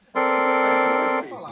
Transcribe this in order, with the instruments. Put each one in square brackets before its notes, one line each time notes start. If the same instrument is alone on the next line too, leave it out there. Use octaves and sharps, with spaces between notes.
[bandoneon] C4 A4 A#4 D5 C6